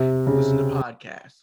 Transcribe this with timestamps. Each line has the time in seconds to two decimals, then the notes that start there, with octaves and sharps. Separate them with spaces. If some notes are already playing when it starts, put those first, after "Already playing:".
Already playing: C3
0.27 C#3